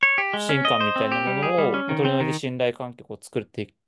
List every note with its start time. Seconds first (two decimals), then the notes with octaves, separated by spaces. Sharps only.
0.03 C#5
0.18 G4
0.34 G#3
0.49 C#4
0.65 D#5
0.81 C5
0.96 C4
1.12 G4
1.27 G3
1.43 G#4
1.58 G3
1.74 C#4
1.89 D#3
2.05 C4
2.20 D#3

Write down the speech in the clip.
不信感みたいなものを、まあ、取り除いて信頼関係を作って